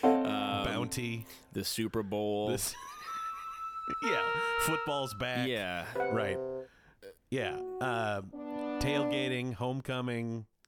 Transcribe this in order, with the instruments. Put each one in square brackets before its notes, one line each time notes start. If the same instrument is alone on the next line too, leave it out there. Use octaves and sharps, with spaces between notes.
[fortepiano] C4 A4 C#5 D#5 F5 F#5
[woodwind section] E6
[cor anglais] A#4
[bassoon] C3 [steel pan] B4 F#5
[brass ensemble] F#4
B3 D4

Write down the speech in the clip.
Um, bounty. the Super Bowl. This Yeah, football's back. yeah. Right. Yeah. Uh, tailgating, homecoming,